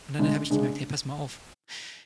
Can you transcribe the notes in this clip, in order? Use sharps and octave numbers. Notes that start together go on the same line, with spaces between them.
C#3 G#3 D4 G#4
C#3 G#3 D4 G#4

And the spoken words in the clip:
Und dann habe ich gemerkt, hey, pass mal auf